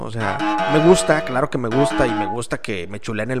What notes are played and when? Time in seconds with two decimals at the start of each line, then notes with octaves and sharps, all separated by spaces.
0.20 C#3
0.39 G#2
0.58 F#2
1.71 A2
1.90 G#2
2.08 G#2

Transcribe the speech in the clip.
O sea, me gusta, claro que me gusta y me gusta que me chuleen el